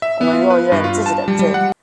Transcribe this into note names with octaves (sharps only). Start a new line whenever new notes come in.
E5
B3
F4
B4
G2
F4
A5
G3
G3
F#5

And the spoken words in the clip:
：“我们若认自己的罪，